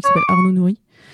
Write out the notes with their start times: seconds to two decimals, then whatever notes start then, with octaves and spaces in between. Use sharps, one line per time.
0.04 C#5
0.16 D6
0.28 C#6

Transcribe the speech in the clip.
qui s'appelle Arnaud Nourri.